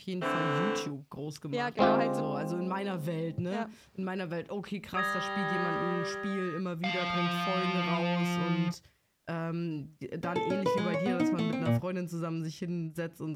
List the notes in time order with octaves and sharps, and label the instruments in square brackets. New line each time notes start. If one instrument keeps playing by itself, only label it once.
[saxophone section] D3 E3 A3 C4
[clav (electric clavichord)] G#3 C4 F4 G4
[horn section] G3 [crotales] D#6 G#6 A#6
[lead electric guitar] F3 F5
[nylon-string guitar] C#4
A4
C#4
B4
G#3
C#5
B3
D#4
A3
C4
A#2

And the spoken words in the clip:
jeden Fall YouTube groß gemacht. Ja, genau, halt so- so. Also in meiner Welt, ne? Ja. In meiner Welt, okay, krass, da spielt jemand ein Spiel immer wieder, bringt Folgen raus und ähm, dann ähnlich wie bei dir, dass man mit einer Freundin zusammen sich hinsetzt und